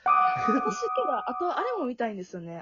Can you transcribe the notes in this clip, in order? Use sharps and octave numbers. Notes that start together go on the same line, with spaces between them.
F#5 D6 D#6